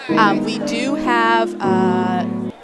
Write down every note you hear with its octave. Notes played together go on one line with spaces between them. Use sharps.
D#3 G#3 B3 E4
D#4
D4
D#4
F4
F4
A2 F#3 B3 F#4
F#4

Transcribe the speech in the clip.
Um, we do have a